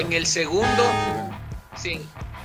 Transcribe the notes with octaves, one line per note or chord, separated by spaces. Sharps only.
G#2 D#4 G#4 A4 G5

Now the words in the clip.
En el segundo. Ah, sí.